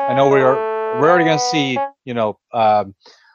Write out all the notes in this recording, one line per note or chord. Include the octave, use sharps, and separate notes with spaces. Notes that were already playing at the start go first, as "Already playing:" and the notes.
Already playing: C#4
G#3
A3
A3
B3
C#4